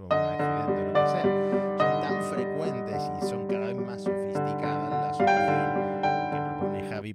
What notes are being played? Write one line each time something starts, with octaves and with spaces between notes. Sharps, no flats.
D3 D#5
D3
G3
D3 D5
G3
G3
D3 D#5
G3
G3
G3
D3
G3
G3
G3
G3
D3
D3
D3
G3 F5
G5
F5
D3
G3
D3 G5
D3
G3